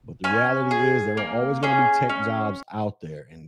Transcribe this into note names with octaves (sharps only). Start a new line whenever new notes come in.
C#4 G#5
G#4
A#3
C#4 G#4
C#4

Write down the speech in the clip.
But the reality is, there are always going to be tech jobs out there, and